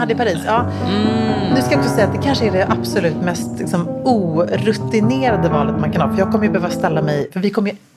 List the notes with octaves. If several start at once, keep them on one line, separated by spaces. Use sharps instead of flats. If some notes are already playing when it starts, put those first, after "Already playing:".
Already playing: D#3
F#2
F#2
G1
B3
B2
C#2
B2
C#3
G1
F2
F#3
A#2
D#4
B3
A#2
D#3
C4
G#2
G#2
C3
C3
C3
E2
A3
G#2
A3
A3
E3
C4
G3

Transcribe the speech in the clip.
hade i Paris. Ja. Nu ska jag också säga att det kanske är det absolut mest liksom, orutinerade valet man kan ha. För jag kommer ju behöva ställa mig, för vi kommer ju